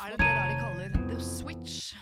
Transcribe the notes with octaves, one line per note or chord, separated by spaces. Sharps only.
F1 D#3 C#5 A5 A#5 G#6 D#7
F2 E3 B3